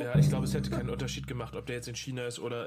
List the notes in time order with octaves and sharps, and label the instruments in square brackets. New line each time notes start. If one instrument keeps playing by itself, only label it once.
[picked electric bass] C2 D3 G3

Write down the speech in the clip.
Ja, ich glaube, es hätte keinen Unterschied gemacht, ob der jetzt in China ist oder